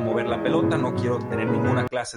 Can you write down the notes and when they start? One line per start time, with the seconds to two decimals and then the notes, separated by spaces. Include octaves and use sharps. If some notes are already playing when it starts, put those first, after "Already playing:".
Already playing: A#2 D#5
0.11 G#3
0.28 E2
0.45 C#3 E3 G#3
0.62 B2
0.79 F#3
0.96 B2
1.13 G#3
1.30 E2 A#4
1.47 C#3 G#3 B4
1.64 B2 B4